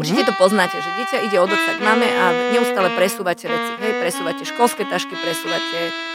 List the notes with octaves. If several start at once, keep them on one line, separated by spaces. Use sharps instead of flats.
G4
G4
E4
B3
A#3
A#3
B3
C#4
D#4
C#4
E4
E4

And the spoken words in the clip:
Určite to poznáte, že dieťa ide od otca k mame a neustále presúvate veci. Hej, presúvate školské tašky, presúvate